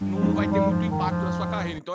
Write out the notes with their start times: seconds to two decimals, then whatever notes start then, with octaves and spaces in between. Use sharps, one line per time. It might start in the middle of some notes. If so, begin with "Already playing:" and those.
Already playing: G2
0.13 F3
0.22 F2 G#2
0.33 F3
0.51 G3
0.70 F3
0.91 D#3
1.10 F3